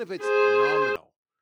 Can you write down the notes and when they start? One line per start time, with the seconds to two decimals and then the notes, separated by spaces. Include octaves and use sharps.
0.22 G#4 C5